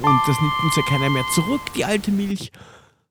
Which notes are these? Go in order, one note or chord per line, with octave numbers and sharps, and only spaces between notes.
A5 C6 D6